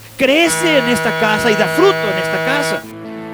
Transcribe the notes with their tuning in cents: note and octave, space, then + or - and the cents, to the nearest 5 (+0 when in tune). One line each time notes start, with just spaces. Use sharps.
E3 -40 C#6 +20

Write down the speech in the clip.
Crece en esta casa y da fruto en esta casa.